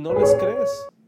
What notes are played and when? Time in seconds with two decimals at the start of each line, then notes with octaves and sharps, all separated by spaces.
0.10 B4
0.16 G#4
0.23 C#5